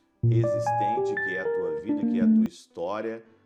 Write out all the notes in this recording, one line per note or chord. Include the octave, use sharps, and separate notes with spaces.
A#2
D5
G#5
G4
A6
A#4
D4
A#3
A3